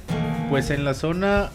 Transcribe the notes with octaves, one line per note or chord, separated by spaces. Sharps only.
B2 D#3 E3 G3 A3 A#3